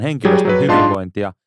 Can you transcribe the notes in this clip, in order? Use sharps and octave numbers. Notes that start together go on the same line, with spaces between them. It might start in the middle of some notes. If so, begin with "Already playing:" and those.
F#3 G3 G4 G#4
F#3 B4
G#2 D4 F4 D#5 A5 C6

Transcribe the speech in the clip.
henkilöstön hyvinvointia